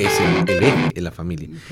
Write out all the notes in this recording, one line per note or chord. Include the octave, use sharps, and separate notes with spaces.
G4 A4 G#5
E3 F3 C#4 E4 F#4
C5
A3 C4 D4 F#4 G#4
D#3 B3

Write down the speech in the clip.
Es el, el eje en la familia.